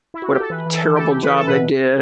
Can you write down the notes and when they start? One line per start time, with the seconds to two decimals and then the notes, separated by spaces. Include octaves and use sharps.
0.14 E4
0.22 F#4
0.31 G4
0.40 A4
0.50 E3 B4
0.66 E3
0.74 A4
0.83 E3
0.94 G4
0.99 E3 A4
1.10 G4
1.14 E3
1.23 B4
1.31 E3 A4
1.41 A4
1.47 B2 B4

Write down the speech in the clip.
what a terrible job they did.